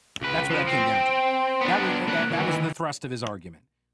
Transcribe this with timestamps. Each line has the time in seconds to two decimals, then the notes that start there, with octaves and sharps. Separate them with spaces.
0.21 C#2 B4
0.50 F3
0.67 C4
1.61 B3 D4
2.08 A#3 F#5
2.30 D#3 E3